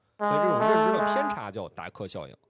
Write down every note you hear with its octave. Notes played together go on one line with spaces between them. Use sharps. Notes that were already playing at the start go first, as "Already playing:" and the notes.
G#3
A3
G#3